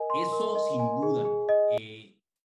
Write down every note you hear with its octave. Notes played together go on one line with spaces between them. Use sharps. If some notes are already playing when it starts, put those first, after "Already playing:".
Already playing: A#4 D#5 G#5
C6
A#4
D#5
G#5
G#4
G#4
D#5